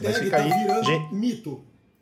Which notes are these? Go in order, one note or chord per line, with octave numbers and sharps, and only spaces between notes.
G6
F#5
F#5
F#5
C6